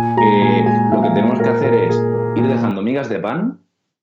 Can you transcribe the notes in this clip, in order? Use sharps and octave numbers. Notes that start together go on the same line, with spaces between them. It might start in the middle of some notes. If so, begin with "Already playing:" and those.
Already playing: A#2 G#5
G#3 A#5
A#2 G#5
G#3 G#5
A#2 E5
F5
A#2
A#2 A#4
A#2 A#4
A#2 G#4
A#3
A#2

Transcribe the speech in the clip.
que lo que tenemos que hacer es ir dejando migas de pan